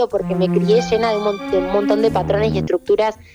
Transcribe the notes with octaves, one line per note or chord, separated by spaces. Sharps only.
F3
G5
D6
C#4
D#2